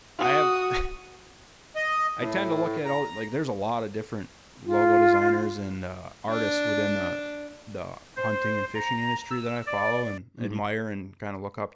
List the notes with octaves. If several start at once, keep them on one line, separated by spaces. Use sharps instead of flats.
F#4 D#6
D#5
A2
A#5
F4
D4
C5
A#5
E6
D5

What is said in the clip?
I have. I tend to look at all like there's a lot of different logo designers and uh, artists within the the hunting and fishing industry that I follow and admire and kind of look up